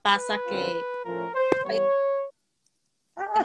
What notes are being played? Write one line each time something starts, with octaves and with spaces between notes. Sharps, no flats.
B4
F#2 D3 G3 C4 F4
A2 F3 A3 C#4 F4 A#4
C5
E3 G3 B3 C#5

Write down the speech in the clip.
pasa que... Ah,